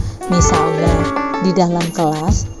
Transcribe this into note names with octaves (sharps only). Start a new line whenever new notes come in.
F#4
D4 G4
A4
D4
G4
C#5
D4
A3
C#4
C#4 D4
D4
A4